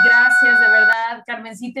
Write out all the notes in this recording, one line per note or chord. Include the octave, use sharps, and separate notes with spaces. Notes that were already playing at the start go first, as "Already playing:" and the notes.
Already playing: F#5
F#5